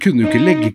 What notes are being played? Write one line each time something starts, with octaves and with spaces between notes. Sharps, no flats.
D#4